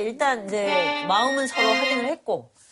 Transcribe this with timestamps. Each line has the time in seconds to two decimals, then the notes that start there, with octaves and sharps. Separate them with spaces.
0.64 D4 G#4
1.16 A#6
1.54 C4 F5 C6 D#6 A#6 C7